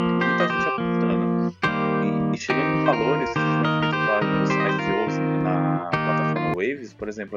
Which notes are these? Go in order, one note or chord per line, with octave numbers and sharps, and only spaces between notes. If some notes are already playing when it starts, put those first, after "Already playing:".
Already playing: F3 A#3
G4 C5
D#5
G4 C5
F3 A#3
D#3 G3 A#3 G4 C5
D#3 C4 D#4 G4
C5
F4 A#4
D#3 A#3 G4 C5
A#4 D#5
A#4
G4 C5
D#3 G3 C4 A#4 D#5
G4 C5
D#5
C5
F4 A#4
D#3 C4
D#3 A#3 D#4 G4
F4